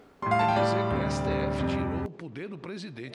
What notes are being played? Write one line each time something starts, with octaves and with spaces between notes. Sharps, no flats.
A2 G3 C6
F5
A5
G5
A2 G3 D5
D2 C3 G3
D2 C3 G3
F2 C3 G3